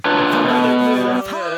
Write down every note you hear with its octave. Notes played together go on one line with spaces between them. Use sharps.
D4 F4 B4 C#5
B2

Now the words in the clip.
Fan, det er det vi må gjøre.